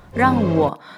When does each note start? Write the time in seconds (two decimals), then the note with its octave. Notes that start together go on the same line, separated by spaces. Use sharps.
0.11 G2 E3 G#3 C#4 C5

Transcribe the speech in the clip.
让我